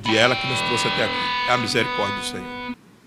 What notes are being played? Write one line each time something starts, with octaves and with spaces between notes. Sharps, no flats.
B3 G5